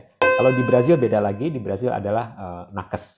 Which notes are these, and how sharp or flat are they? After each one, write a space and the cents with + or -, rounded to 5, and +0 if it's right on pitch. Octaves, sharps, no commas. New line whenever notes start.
C5 -25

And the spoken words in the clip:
Kalau di Brazil beda lagi, di Brazil adalah uh, nakes.